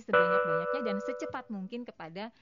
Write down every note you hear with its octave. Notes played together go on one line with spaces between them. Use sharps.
B4 D5 D6 E6 F#6